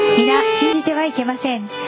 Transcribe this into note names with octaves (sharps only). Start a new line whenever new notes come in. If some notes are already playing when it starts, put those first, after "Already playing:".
Already playing: G#4
A4